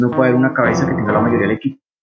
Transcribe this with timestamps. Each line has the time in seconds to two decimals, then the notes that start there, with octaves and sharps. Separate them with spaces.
0.12 D#3
0.64 F2 A2 C3 E3 F#3 B3
1.08 A#1 G2 D#3 E3 C4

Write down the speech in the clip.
no puede haber una cabeza que tenga la mayoría del equipo.